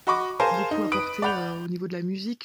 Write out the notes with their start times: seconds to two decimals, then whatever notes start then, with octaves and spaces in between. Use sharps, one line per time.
0.07 F#4 D#5 B5 C#6 D6
0.39 G#4 A#4 C5 F5 G#5 A5
0.71 D#4
0.92 B4 D#6 D7 F#7
1.22 D5 F#5 B5 G6 F7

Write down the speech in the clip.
beaucoup apporté euh, au niveau de la musique.